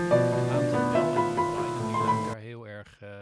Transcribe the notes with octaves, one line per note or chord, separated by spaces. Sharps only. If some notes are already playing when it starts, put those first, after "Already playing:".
Already playing: F3
B2 D5
B2
D4
B3
F4 E5
F4 B5
F4 B5
F4
A2
C6
A2
B5